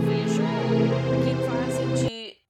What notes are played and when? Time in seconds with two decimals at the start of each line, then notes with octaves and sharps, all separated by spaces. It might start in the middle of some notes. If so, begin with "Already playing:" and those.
Already playing: C3 E3 A3 G#4
0.36 A#4
0.83 E2 C3 E3 C5